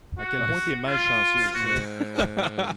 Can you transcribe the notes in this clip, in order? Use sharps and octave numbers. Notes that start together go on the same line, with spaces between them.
F#4
F4
F#4
F#4